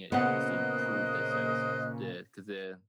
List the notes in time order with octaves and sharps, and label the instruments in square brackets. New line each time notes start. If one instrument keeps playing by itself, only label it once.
[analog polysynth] A#2 C#3 [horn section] A#3 C5 D#5 [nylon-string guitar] B3 F#5 [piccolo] F#6